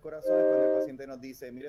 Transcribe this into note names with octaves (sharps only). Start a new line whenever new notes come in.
D#4 G4 C5 D#5